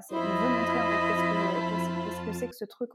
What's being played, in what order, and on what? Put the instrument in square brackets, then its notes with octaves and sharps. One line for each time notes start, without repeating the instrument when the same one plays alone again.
[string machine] F2 F4 A5 [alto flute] E4 [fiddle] C5 B5 [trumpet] D#5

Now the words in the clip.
C'est il veut montrer en fait qu'est-ce que qu'est-ce qu'est-ce que c'est que ce truc